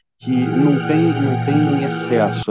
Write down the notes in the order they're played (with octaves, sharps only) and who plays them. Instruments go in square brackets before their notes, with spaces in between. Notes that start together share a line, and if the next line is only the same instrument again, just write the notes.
[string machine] A#2 E3 G#4 F#5 G5 F6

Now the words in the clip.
que não tem não tem excesso,